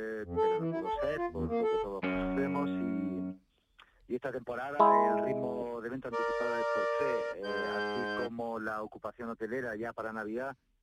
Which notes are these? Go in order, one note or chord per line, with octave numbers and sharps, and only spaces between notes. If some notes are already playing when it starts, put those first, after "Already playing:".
F2
A4
E3
E4
A4
D5
F4
E2
A#3
A4
F#2 C#4
G#3 E4
A#4 D5
G#2 G#3 G6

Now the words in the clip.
pero no pudo ser, por lo que todos conocemos, y, y esta temporada el ritmo de venta anticipada de eh, así como la ocupación hotelera ya para Navidad,